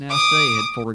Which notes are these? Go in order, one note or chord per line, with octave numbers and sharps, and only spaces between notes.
D6 D#6